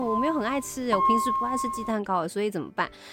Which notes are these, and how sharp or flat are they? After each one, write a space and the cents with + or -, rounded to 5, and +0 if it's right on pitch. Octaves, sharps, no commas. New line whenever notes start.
C6 -20
C6 +45